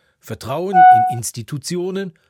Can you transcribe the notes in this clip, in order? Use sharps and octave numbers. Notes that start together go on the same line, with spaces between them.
F#5